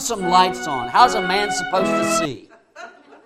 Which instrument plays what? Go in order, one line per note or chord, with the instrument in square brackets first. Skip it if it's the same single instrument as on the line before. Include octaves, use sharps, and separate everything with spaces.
[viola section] F#3 B3 F#5
F#5
F#3 C#4 F#5
E3 G#3 B3 E5